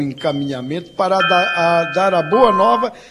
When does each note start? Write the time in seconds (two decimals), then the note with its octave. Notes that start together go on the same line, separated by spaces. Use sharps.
0.18 G7
1.19 E6 F6 G6 A6 D#7 G7
2.33 C6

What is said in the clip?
encaminhamento, para dar a, dar a boa nova